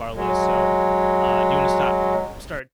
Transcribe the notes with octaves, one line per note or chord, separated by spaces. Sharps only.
F#3 G#3